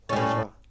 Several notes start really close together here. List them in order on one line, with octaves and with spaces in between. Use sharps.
C#4 G3 A2